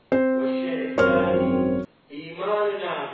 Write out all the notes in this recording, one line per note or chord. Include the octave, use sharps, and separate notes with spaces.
C4 C5
G#1 F#2 C4 A#4 C5 C#5 F6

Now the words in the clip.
والشيء الثاني إيماننا